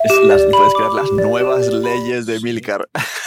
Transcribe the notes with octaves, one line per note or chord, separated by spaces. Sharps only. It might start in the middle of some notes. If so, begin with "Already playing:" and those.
Already playing: E5
G4
D5
B5
D6
G4
D5
G4
D5
B5